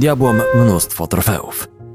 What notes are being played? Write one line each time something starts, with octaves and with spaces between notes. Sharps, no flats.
C5